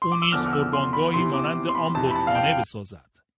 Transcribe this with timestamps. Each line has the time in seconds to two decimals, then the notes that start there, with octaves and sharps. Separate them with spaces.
0.02 C6
0.12 D6
0.22 E6
0.32 E2 D3 F3 F6
0.46 F6
0.53 E6
0.73 C6
0.93 B5
1.14 E2 C3 E3 C6
1.34 D6
1.69 C6
1.75 B5
1.95 F2 C3 E3 A5
2.11 B5
2.15 A5
2.27 F5
2.35 G5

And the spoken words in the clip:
او نیز قربانگاهی مانند آن بتخانه بسازد.